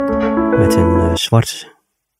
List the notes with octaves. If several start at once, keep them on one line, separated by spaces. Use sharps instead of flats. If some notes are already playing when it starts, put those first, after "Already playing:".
Already playing: C#4
A3
A3
E4
B4
A3
A3
E4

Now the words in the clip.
Met een uh, zwart